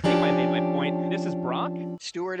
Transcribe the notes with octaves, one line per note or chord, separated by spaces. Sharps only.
F3 C#4 D4 G4